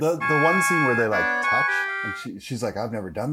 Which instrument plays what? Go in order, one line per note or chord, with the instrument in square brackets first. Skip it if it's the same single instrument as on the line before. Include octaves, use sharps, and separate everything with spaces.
[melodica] F5 G#5 A5 [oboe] C#6
[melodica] B3 C#5 D5 [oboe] D4
[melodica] B4 G#5 [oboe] C#6
[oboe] G4
[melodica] F5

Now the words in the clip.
the the one scene where they like touch, and she she's like, "I've never done